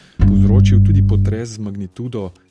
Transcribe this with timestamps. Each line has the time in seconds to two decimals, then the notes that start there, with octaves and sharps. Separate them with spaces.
0.19 F#1 G2